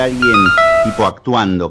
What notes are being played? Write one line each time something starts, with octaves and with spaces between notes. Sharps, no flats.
F6
D#6
F6
E5